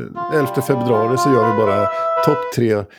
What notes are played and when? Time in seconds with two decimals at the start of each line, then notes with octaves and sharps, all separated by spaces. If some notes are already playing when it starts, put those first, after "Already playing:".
0.16 F4
0.42 G3
0.67 G3
0.92 F4
1.16 F4
1.42 B4
1.66 E5
1.91 E5
2.17 B4